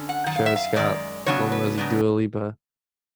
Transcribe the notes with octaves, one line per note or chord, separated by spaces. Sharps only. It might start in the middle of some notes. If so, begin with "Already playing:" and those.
Already playing: D3 C#4
F#5
F#2 D#3 F#5
F5
E5
F5
F#2 D#3 G#3 D5
C#3 F#3 B3 D4 C#5
B4
C#3 F#3 B3 D4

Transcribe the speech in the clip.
Travis Scott, Lil Mosey, Dua Lipa.